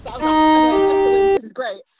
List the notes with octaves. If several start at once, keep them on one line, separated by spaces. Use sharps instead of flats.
D#4
G4